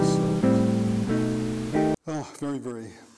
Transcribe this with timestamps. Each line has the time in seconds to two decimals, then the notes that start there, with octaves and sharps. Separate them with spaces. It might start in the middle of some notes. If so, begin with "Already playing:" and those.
Already playing: C3 E3 G3 D#4 G4
0.43 A2 G3 C4
1.07 B2 A3 D#4
1.73 D#3 A3 D#4 G4